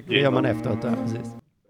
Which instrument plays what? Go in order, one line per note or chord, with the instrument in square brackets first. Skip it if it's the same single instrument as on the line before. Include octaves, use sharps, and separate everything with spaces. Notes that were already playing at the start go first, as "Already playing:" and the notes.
[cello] A#2 [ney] F#4
[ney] F4
D#4
[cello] A#2
[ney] A#3
C4